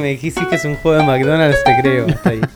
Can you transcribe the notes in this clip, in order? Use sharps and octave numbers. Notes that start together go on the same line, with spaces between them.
F#4
E5
G5
B4
C#5
G5
C#4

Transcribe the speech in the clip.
me dijiste que es un juego de McDonald's, te creo. Hasta ahí.